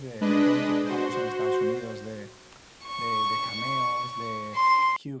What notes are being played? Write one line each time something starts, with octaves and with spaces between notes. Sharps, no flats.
G#3 D4 B4 D#5
F#4 C5
C#6
C6